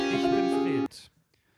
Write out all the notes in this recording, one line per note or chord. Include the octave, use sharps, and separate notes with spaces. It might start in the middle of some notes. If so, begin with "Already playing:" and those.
Already playing: C#4 F4 G4
F4
F4
G4
G#4